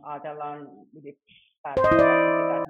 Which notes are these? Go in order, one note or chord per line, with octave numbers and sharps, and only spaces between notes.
C5
D#5
E4
D5